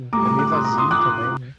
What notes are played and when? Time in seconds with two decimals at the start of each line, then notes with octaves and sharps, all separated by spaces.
0.13 A2 A#5 D6
0.16 G3
0.25 A#5 D6
0.39 D6 F#6
0.52 C6 D#6
0.64 A#5 D6
0.78 C6 D#6
0.91 D6 F#6